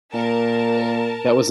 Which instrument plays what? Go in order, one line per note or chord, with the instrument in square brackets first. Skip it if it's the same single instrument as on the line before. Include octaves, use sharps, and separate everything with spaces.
[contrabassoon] A#2 [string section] A#4 A5